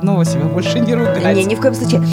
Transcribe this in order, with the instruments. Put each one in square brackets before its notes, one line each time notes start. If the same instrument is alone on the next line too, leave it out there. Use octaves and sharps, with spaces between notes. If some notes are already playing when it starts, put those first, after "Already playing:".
Already playing: [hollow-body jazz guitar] E3
A2 C#5
E3 D5
B4
A2 C#5
A2
E3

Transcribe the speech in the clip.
«ново» себя больше не ругать. Не, ни в коем случае.